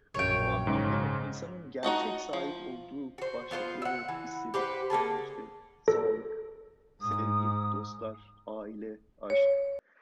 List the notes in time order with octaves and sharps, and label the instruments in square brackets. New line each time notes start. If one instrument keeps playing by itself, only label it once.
[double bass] A#1 F#2 [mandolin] C#5 G5
[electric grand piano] G#2 C#3
[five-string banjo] D#4 F#4 D#5 A5
F3
[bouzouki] F#4 C5
B3 F4 A4 C5
E5 F#5
E3
G4 B4 C5 F#5
A#3 C#4 G#4 A4
[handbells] A4
[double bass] G#2 [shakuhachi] D#6
[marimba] C#5